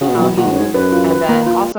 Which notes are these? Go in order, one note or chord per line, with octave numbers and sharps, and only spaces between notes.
C#3 F#4
B2
A#2
B2 F#3
A#2 F#4
G#2
F#2
G#2 C#5
F#2 B4
F4
B4
A#3
F4